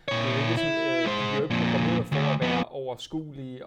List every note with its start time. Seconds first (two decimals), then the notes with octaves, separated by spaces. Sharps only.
0.08 A#2 C#5
0.57 E4
1.06 G#3 C5
1.50 F2 A#2
2.12 D2
2.42 F2 B3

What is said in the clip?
det er jo ikke sådan, øh, de bliver jo ikke programmeret for at være overskuelige